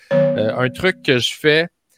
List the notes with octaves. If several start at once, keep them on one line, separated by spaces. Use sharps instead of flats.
D#3 F#3 B3 C#5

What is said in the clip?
un truc que je fais,